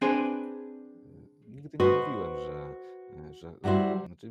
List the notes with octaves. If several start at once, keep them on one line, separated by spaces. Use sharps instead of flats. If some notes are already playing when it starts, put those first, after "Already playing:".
C4 D4 G#4 B4 C5 G#5
F#4 B4 C5 D#5
F#3 G3 E4 F#4 C5